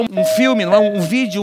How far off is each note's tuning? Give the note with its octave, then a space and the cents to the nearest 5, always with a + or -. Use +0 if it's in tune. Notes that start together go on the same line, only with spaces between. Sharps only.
D#5 +35
D#5 +5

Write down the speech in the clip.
um filme, é, um, um vídeo,